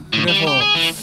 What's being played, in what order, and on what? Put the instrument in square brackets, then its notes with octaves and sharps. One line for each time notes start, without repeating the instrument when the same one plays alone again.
[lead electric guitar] A2
G3
G4
G#4
E3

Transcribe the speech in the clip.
그래서